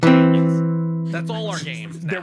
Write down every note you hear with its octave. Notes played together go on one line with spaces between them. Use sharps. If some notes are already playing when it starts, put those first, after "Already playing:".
E3 C4